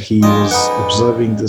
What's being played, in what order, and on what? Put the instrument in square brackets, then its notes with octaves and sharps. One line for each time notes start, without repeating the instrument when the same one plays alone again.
[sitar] F2 G#3 D4 [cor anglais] F4 [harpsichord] D#5
[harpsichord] D#4 F#5 [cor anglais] B4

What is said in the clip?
he was observing the